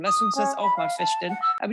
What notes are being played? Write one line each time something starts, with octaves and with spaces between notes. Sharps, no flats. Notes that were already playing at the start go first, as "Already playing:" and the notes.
D#6
C#4
B5
F5
A5
F#5
E6